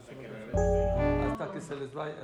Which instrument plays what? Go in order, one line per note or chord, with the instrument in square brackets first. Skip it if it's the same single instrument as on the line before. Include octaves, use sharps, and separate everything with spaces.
[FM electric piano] G#1 G#4 [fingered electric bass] F2 [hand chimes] D5 G5
[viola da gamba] B2 D4